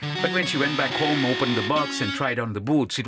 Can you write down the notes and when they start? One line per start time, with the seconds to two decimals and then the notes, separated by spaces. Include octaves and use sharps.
0.02 D3
0.15 F#3 F#4
0.43 B2 C#5
0.91 E4 F#4
1.76 C#4